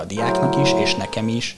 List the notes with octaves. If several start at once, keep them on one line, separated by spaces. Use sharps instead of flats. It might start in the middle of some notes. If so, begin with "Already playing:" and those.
A2 F#3 E4 G#4 A#4 C5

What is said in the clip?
a diáknak is, és nekem is.